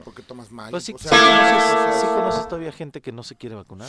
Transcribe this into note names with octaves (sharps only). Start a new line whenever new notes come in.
A3 A#3 E4